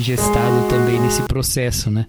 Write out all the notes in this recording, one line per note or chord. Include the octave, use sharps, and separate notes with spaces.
G#3
F#4
F#4
G#3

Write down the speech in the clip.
gestado também nesse processo, né?